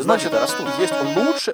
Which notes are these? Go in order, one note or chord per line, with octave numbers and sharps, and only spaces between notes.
C#4
D#4
C#4
B3
C#4
D#4
C#4
D#4
C#4